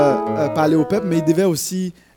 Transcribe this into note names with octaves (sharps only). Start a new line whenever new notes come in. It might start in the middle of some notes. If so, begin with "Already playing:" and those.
Already playing: E4 G#4
A3
A2
D#4
E3
B3
E3
D#4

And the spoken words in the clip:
parler au peuple, mais il devait aussi